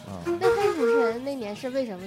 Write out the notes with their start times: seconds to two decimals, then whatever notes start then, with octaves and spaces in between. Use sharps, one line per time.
0.25 F4
0.43 A#4
0.60 G#4
0.78 A#4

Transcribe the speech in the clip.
啊，那个黑人主持人那年是为什么？